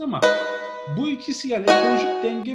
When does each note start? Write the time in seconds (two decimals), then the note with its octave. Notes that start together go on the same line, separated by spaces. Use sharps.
0.22 B4 D#5
1.68 F#4 G#4 D#5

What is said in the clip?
ama bu ikisi yani ekolojik denge